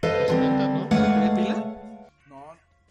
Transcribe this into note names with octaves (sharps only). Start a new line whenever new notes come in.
A4 B4 C5 D#5 F5
D3 G3 C4
G#3 A3 B4 C#5 F5 F#5